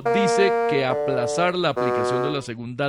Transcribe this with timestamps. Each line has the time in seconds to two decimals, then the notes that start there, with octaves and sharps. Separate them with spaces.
0.05 A#3
0.89 D3
1.76 B2